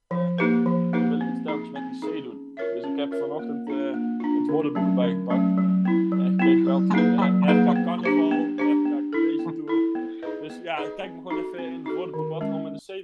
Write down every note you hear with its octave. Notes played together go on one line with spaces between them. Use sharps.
F3
A#3 D#4 G4 B4
F3
A#3 D#4 G4 B4
C4
D#4 G#4
C4
D#4 G#4
C#4
F4 A#4 C#5 E5
C#4
F4 A#4 C#5 E5
A#3
D4 F4
A#3
D4 F4
D3
F#3 A3 C#4
D3
F#3 A3 C#4
F#3
B3 E4
F#3
B3 E4
F#3
A#3 D#4 G#4 B4
F#3
A#3 D#4 G#4 B4
B3
D4 G4 C5
B3
D4 G4 C5
B3
E4 A4
B3
E4 A4
B3
D#4 G#4 B4 D#5
B3
D#4 G#4 B4 D#5
C4
D#4 F#4 A4
C4
D#4 F#4 A4
D#3
G#3 C#4